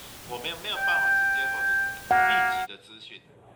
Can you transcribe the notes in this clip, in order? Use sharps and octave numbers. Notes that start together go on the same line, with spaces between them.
G5
A#3 F#5